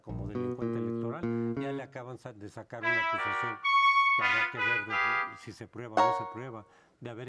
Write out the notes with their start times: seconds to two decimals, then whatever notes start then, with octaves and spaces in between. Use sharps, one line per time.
0.09 A#1
0.35 B2
0.62 A#2
1.23 A#2
1.57 C#3
2.82 E4
3.18 F#4 G4 A#4 D5
3.64 C#6
4.20 B3 F4
4.57 G#4 B4
4.90 G4 G#4 B4 F5
5.97 A#4 C#5 F#5